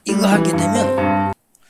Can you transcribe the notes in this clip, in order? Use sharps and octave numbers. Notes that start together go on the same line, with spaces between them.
G3
E3
G2
C4
G2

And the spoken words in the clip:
이거 하게 되면